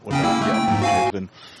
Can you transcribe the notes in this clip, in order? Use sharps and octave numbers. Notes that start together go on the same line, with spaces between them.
C#3 C#4 G5
A#3 E4 E6
A3
G5
G#2
F#4 F5 G#5